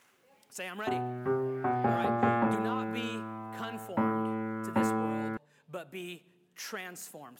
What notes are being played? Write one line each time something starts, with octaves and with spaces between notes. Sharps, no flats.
B2
C3
B2
A#2
A#2
A#2
A2
A2
A2